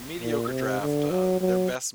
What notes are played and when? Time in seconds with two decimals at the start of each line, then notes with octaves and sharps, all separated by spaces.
0.21 A#2
0.50 C3
0.81 D3
1.11 F#3
1.41 F#3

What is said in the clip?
mediocre draft. Uh, their best